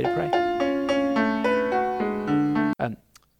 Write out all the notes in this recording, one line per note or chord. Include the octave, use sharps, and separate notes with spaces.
F4
F4
C#4
C#4
A3
B4
F#4
G#3
D3
A3